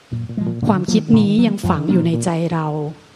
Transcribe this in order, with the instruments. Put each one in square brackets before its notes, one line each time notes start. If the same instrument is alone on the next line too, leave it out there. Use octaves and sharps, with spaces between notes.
[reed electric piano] F#2 [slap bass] A#2
[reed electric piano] A#2
[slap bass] F3 G#3
[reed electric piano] A#2
[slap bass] A#2 [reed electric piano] D3
[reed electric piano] F3 [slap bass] F#3 A#3
[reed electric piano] D#3
[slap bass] A#2 [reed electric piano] D3
[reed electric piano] D#3
[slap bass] F#3 A#3
[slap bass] F#2 [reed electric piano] F3
[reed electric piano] D#3
[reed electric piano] B2 [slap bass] F3 A#3 D4
[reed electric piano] A#2
A#2